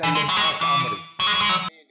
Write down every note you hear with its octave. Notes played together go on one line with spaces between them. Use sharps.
E3
G#3
F#3
G#3
F#3
E3
F#3
G#3
F#3
G#3
F#3